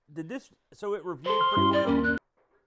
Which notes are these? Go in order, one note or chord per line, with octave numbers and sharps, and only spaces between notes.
A4 C5 C6
F6
G2 C#4 E4
D5
D#2 A#3 C#4 A#4
F#6